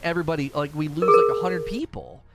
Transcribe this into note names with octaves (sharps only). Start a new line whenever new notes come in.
A#4
G#4
A#4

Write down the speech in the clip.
everybody like we lose like a 100 people